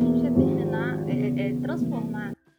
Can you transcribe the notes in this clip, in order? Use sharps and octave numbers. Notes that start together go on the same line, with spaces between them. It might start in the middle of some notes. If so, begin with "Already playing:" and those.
Already playing: E1 E2 E3 A#3
G#1 G#2 F3 C4 G4
E1 E2 C#3
C2 C3 E3 A#3